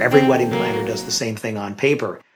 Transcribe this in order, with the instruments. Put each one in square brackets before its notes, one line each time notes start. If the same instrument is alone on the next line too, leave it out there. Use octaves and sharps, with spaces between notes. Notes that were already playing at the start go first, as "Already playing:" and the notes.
Already playing: [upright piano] D#3 D4
[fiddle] C4 [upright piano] G4
[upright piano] A3
[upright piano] F#3 [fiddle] A#3
[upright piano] F#4
A#4